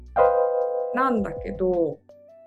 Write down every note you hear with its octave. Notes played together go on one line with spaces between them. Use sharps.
B4 C5 D#5 F5 G5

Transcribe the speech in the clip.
なんだけど、